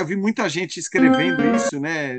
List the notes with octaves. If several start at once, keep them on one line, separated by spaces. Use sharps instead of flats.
C4
G6
A#3
C#5